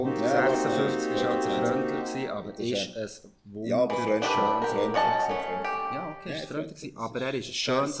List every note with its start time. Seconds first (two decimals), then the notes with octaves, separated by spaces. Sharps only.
0.04 A#3 C4 D#4 F#4 G4 C5
3.90 E3
4.22 D4 G4 A4 B4
4.62 G4 A#4
4.94 C#4 F#4 D#5 A5
5.29 A3 C#4
5.64 G4